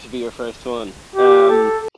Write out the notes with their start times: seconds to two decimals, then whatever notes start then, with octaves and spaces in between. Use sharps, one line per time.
1.16 G4
1.50 A4